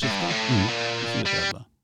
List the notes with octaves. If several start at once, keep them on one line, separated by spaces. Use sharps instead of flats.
A2
G2
F2
A2
A#2
G3